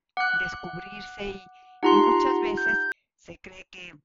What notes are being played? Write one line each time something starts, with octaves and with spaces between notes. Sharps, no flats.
F#5 D6 F#6
D#4 F4 G4 F#5 A#5 C6
G6